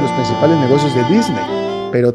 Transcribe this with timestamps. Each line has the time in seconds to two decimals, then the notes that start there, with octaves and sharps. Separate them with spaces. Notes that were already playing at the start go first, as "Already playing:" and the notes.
Already playing: A2 F3 A#3 D4
0.29 A2
0.69 E3
1.08 C4
1.48 G3 E4
1.68 F4